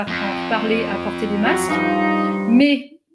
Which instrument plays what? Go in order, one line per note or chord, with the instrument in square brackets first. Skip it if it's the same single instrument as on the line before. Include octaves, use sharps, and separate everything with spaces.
[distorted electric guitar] F2
[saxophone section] F#3
[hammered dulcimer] G2 F3 [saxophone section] D#4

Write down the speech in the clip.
en reparler, à porter des masques. Mais